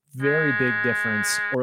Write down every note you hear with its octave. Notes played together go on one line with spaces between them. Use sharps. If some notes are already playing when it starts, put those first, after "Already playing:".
G#3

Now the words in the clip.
very big difference or